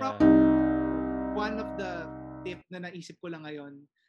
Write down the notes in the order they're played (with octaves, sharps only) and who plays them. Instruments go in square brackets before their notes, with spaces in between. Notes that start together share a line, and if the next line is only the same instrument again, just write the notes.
[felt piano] C2 D#4